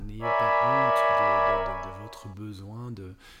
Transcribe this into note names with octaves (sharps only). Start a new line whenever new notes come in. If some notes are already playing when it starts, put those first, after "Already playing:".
A#4 C#5 D5 E5 G#5 B5